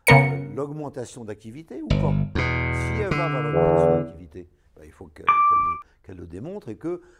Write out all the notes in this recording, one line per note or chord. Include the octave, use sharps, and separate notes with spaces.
C#3 B3 A#4 C#7
G1
E2 B2
D3
E2
D6